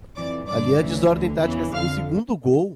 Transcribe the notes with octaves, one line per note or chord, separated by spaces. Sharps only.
F2 E3 D5 D6
G2 D3 D5 D6
D2 C#3 E3
D2 D3
E2 C#3 E3
F2 D3 F5 F6